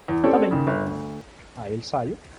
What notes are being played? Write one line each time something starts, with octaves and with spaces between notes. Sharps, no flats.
E2
C4 C#4 G4 A4 C#5 D5
D#2 C#3
G1
D2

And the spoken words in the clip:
Tá bem. Aí ele saiu,